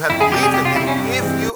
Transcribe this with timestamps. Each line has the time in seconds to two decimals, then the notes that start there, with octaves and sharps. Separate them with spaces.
0.09 F2 E4
0.21 G#4
0.31 C3 G4
0.35 G3
0.43 G#4
0.54 F2 G4
0.65 F4
0.76 C3 G3 E4
0.87 C#4
0.99 G2
1.20 E3 G#3 C4